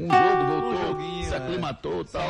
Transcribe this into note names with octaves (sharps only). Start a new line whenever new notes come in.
F#4 G4